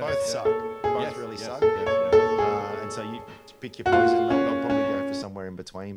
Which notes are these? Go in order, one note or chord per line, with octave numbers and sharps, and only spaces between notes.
C#5
A4
G#4
A4
C#5
A4
G#4
F#4
F4
C#4
C#4